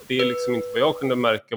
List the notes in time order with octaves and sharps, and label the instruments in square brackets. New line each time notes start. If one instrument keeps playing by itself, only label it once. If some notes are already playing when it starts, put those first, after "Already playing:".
[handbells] B4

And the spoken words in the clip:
det är liksom inte vad jag kunde märka